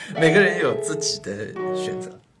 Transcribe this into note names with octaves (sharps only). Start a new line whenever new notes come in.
G#4 A4 D5 E5 F#5
E5
D#3 F#3 F#4